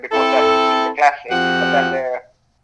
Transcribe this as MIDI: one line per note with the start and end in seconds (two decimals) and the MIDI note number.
0.12 0.87 60
0.12 0.87 64
0.12 0.87 69
1.30 1.96 41
1.30 1.96 53
1.30 1.96 66
1.30 1.96 67
1.30 1.96 78